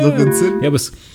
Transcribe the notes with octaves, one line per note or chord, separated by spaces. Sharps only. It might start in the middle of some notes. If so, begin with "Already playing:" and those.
A3
G4
F4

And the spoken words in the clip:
du noch entsinnen? Ja, aber es,